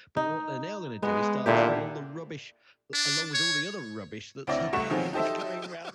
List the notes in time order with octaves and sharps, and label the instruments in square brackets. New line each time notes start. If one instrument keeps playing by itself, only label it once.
[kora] D#4
[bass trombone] G#3 [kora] B3
[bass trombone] A#2 [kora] D3 E4 G4
[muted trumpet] D4
C#5
[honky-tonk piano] D2 C4 E4 D5 A#6
C#2 G3 A3 F#5 C#6 E7
B2 D#3 F3 F#3 G#3 C4
D#4 G4 A4 C5 E5